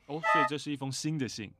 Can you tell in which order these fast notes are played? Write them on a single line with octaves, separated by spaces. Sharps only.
E5 A5 D#5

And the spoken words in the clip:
哦，所以这是一封新的信。